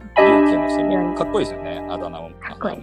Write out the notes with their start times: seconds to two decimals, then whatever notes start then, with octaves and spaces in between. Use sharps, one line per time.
0.16 D4 G4 D#5 E5 G#5 B5